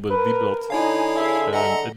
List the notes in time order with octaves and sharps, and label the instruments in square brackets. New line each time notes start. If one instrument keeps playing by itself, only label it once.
[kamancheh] A#4 [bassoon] B4
[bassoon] D3 [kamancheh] D#4 G#5 [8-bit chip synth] E4 C#5 F5
[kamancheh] G#4 E5
[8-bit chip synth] D#5 F#5 A#5